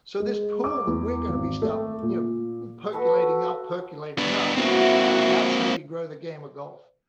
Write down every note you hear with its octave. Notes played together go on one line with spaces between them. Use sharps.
G#3
D6
E2
G#1
A3
A#2
F#4 A4 B4
B3 D4
A#3 C4 E4 F#4